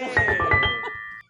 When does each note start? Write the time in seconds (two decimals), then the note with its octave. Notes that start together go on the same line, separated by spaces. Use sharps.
0.17 A#6
0.28 A6
0.40 D6
0.51 B6
0.63 G7